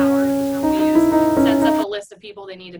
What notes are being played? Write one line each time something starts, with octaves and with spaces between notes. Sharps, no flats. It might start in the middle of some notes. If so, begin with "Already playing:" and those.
Already playing: C#4
D#4
D#4
E4
D#4
C#4
D#4